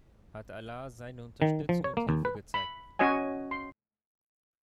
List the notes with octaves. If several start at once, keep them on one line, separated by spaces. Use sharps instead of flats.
D#3
F3
C#5
A#3
D#2
B4
B5
C#4 F#4 C#5 D#5 G#5
C6